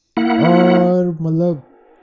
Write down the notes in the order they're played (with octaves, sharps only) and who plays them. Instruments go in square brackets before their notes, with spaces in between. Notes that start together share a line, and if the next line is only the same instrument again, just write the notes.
[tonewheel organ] A#3 E4 F#5